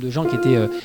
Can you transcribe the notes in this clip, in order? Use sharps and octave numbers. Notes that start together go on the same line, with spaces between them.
F4